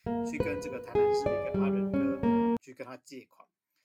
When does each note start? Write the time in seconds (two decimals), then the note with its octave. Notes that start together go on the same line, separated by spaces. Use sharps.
0.06 A#3
0.40 B4
0.95 G#4
1.26 D5
1.54 G3
1.94 C#4
2.23 A#3